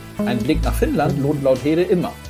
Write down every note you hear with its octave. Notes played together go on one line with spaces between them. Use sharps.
G#3
A1
C#3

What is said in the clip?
Ein Blick nach Finnland lohnt laut Hede immer.